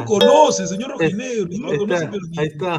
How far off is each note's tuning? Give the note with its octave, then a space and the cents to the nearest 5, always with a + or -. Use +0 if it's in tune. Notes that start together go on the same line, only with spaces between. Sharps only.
B4 -20 D5 -45 A5 -10